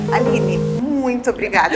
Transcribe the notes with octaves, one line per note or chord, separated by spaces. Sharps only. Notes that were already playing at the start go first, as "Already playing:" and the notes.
Already playing: F#2 D#3 G#3
A#4
C5
F#2 D#3 G#3 A#4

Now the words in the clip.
Aline, muito obrigada.